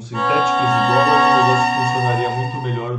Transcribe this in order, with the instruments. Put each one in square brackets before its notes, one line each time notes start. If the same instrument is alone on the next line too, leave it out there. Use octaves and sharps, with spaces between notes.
[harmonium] B3 [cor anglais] C#4 [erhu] A#5